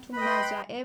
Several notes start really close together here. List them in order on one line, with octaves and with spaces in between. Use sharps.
B4 D#5 G5 C6 B5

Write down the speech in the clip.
تو مزرعه